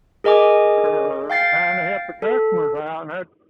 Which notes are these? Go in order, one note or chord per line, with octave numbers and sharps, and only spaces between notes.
G#4 A#4 D#5 G#5 D6
F5 G5 A6 C7
A4